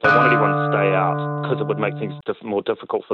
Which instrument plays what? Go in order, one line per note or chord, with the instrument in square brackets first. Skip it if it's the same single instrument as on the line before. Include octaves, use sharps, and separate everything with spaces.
[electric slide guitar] D3 [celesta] F5 D#6 F#6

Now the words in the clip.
They wanted everyone to stay out because it would make things diff- more difficult for